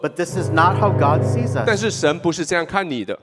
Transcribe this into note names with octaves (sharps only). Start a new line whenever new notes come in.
G#2 C3 D#3 E3 F#3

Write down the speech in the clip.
But this is not how God sees us. 但是神不是这样看你的。